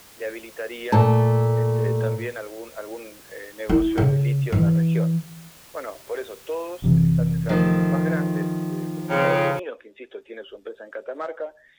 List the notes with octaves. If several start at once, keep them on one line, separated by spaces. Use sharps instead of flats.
A#2 A3 A5
E4
C#3
E3
F#1 C3 E3
D#3 F3 A3
F2 C#3